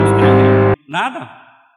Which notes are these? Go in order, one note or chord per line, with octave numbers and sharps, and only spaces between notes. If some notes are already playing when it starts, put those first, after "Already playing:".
Already playing: G#1 G#2 G3 C4 E4
G#1 G#2 G3 C4